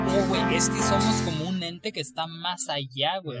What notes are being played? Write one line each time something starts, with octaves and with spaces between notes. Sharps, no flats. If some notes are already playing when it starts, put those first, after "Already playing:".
Already playing: C2 C3 F3 A3 C4
C2 C3 F3 A3 C4
F2 C3 F3 A3 C4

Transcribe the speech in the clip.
Oh, güey, es que somos como un ente que está más allá, güey.